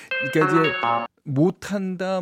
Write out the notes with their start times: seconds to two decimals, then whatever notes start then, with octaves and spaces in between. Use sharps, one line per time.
0.11 C5
0.41 F#3
0.64 C#5
0.83 A#2